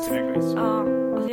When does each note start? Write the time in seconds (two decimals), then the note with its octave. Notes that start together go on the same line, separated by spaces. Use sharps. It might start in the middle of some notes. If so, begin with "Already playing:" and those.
Already playing: E4
0.10 C4
0.35 E3
0.61 C4
0.86 C4
1.13 A3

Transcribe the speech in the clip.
sin egoism. Ja, alltså